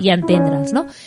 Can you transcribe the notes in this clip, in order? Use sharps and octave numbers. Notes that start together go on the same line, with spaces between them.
E4
D#4
C#4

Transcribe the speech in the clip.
i entendre'ls, no?